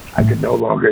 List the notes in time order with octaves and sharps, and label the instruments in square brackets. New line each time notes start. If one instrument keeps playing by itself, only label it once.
[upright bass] A2